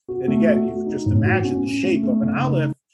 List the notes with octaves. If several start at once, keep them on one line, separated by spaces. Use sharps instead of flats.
F#4
A3
F#4
F#4
D#4
A2
F#4
C#4
C#4
A3
A3
C#3
D#4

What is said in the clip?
And again, you've just imagined the shape of an aleph,